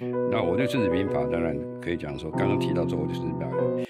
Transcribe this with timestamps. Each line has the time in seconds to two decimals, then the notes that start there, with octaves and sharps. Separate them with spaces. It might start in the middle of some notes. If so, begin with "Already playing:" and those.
Already playing: B2
0.13 B4
0.44 B4
0.60 D5
0.76 B4
0.91 G#4
1.07 B2 B4
2.33 C3 F3
3.52 B4
3.58 B2 C5